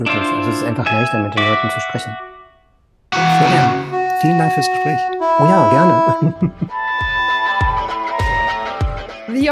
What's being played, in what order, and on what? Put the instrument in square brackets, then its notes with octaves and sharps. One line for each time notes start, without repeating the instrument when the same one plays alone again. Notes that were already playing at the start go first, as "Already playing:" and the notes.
[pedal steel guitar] D4 E4 F4 C5
E5 G#5
F#4 E5 D6
[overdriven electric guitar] E3 F#4
C#3 F#4
[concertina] F#4
E4
[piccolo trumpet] A5 [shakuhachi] B5
[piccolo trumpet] A#5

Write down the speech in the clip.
wirklich. Also es ist einfach leichter, mit den Leuten zu sprechen. Florian, vielen Dank fürs Gespräch. Oh ja, gerne. The